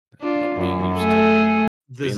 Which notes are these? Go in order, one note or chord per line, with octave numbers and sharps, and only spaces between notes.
D4 F4
F#2
A3 G#4 A4